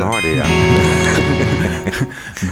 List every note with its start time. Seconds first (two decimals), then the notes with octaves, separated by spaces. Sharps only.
0.12 C6 D#6
0.44 E2 A2 F#3 G#3 D4 C#5